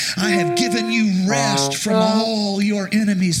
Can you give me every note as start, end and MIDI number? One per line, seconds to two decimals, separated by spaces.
0.23 1.00 65
1.28 1.70 49
1.88 2.21 57